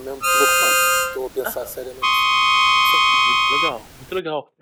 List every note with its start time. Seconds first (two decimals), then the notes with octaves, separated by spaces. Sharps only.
0.23 C5 D#6 F6
2.03 C6 C#6 D#6